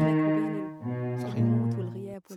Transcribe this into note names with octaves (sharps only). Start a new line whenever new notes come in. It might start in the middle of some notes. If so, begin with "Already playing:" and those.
Already playing: D#3
B2
A#2